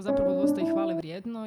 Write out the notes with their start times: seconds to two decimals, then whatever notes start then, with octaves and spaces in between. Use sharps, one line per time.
0.08 C#4
0.25 C#4
0.43 D4
0.60 E4